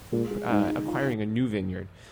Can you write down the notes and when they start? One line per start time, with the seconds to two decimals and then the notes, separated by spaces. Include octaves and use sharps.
0.12 A#2 G#3
0.31 G#3
0.50 G#2 D#4
0.68 D#4
0.87 F4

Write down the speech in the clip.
acquiring a new vineyard,